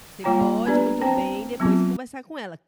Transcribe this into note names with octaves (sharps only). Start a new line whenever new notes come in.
G3 A#3 F4 C#5 G5 A#5
B3 D4 G4 B4 D5 A#5
C4 C5 G5 A5 A#5
F#3 B3 C4 F4